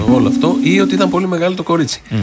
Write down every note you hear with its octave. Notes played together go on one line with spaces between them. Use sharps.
B3 C#4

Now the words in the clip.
Όλο, όλο αυτό. Ή ότι ήταν πολύ μεγάλο το κορίτσι.